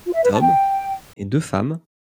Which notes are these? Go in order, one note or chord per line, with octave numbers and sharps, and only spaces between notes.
F4
E5
B4
A5
G5